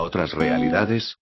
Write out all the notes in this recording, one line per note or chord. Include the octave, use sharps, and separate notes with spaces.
B3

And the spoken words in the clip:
otras realidades,